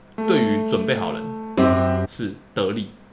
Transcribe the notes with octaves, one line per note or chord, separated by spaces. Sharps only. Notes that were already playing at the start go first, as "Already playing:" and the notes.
A3
F#2 C4 G4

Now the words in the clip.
对于准备好人是得利，